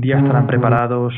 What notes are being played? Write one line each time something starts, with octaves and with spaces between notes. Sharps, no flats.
C#3
B2